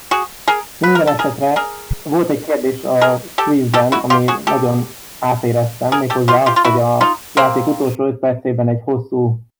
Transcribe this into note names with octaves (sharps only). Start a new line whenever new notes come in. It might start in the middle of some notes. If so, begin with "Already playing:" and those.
F#4 G#4
G#4 A#4
B4
A#4
A4
G#4 A#4
G#4 A#4
G#4 A#4
G4 A4
G4 A4
E4 F#4
F4 G4
F#4 G#4
G4 A4
G#4 A#4
G4 A4
F4 G4
F4 G4
F4
E4 F#4
D#4 F4
A#3 C4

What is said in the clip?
Minden esetre volt egy kérdés a quizben, ami nagyon átéreztem, méghozzá az, hogy a játék utolsó 5 percében egy hosszú,